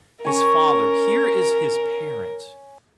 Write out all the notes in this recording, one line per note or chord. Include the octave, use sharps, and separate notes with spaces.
C#4 A#4 C#5 G#5